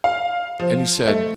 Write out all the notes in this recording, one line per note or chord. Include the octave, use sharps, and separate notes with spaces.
F5
F3
A3